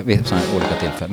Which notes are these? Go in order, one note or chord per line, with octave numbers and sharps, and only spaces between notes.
E3 F#3 G#3
D#4 G#4
D#5
D4 F5